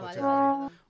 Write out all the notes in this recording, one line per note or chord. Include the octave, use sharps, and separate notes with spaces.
C#4